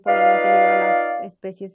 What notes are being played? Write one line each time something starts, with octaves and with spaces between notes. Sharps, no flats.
D#4 F4 B4 D5 F5